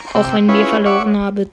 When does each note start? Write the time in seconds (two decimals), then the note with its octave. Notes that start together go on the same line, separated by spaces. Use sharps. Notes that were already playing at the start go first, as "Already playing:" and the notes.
0.15 C3 G5 E6
0.49 C#4 E4 F4 G#4 B4 C#5
0.86 C#5 E5 F#5 C#6 D6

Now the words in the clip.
Auch wenn wir verloren haben.